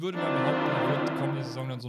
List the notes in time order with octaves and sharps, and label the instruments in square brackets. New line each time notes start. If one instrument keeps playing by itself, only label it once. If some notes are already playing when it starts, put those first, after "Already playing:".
[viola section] D#3 F#3 C4 D4 E4 F4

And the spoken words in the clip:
würde mal behaupten, er wird kommende Saison dann so